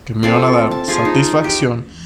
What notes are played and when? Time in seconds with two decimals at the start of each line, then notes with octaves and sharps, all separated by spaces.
0.23 C4 F4 A4
0.71 A5
0.88 F3 F4 G#4
1.05 D#4
1.44 G4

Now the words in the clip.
que me iban a dar satisfacción